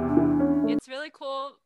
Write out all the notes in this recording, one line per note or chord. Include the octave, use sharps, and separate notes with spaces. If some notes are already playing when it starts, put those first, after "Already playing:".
Already playing: E2 C3
D4
E3
C#4
A3